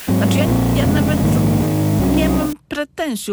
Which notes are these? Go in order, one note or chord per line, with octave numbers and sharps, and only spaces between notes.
G#2 F#3 C4
A#1 A#2 F3 C4
F1 F2 C#3 G#3
A#1 G#2 D#3 A#3
G#2 D#3 G#3
C2 C3 F#3 C#4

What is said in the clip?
Znaczy ja, ja nawet nie mam pretensji.